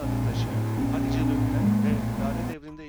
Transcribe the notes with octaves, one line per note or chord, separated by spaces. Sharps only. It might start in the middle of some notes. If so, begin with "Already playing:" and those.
Already playing: A#1 C4 D4
A2
A2
A#1 B3 C#4
A#1
C4 D4
A2
A2 G#3 A#3
A#1 A3 B3
A#1 A3 B3